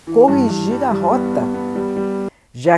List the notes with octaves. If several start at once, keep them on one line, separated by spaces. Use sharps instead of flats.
E3
G2
G2
G3
G3
B3
B3
B3
G3
G3